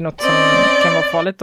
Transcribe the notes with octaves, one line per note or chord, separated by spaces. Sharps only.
C4 C#4 D5 D#5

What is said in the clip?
något som kan vara farligt